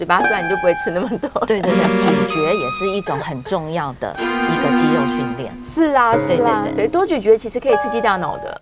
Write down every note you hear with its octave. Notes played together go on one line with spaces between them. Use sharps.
G5 G#5
F#3 G3 A#3
D#6
A#3 B3 F4 G5
G#2 C#3 A#4 B4
D5 G#5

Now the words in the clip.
嘴巴酸，你就不会吃那么多。对对对，咀嚼也是一种很重要的一个肌肉训练。嗯、是啦，是啦，对对对，多咀嚼其实可以刺激大脑的。